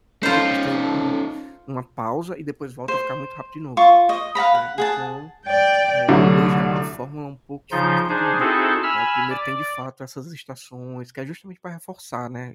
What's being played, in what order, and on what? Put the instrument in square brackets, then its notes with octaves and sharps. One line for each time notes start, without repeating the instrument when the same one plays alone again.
[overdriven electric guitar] C#4 D#4 [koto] F4 C5 [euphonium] A4
[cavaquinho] C5
F4 C#6
D#5
F5 F#5 A#5 B5
F#5
G#4 F#5 A5
[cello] D5 G5
[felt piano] C2 D3 F#3 [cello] A3
[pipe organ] C#3 F3 D#4 F4 G6
D4 D#4 G#4 C5
C4 D#4 E4 F#4 G#4 A4
G#5 B5 E6 F6
D5